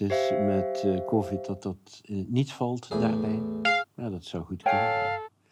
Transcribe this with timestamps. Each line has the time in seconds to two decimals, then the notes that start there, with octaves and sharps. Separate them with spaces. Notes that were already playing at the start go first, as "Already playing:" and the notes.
0.10 G4 C5 E5 F5
2.91 E2 A2 G#4
3.65 G#4 F5
4.66 A4 C#5 F5 G5 G#5